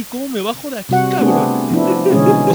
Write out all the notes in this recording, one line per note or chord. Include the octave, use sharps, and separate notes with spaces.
C3 G3 F#4 F#5
A3 B3 C4 D4 G#4
F3 B3 D4 E4
B2 D3 E3 G#3 C#4 G#4